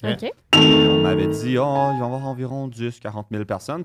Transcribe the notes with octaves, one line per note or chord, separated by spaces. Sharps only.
G#1 D#3 A3 F7
G#5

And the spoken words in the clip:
OK. Puis euh, on m'avait dit, oh, il va y avoir environ 10, 40 000 personnes.